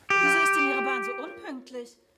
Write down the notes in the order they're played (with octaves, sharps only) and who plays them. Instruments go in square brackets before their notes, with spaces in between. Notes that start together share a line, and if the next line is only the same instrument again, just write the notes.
[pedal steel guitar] G4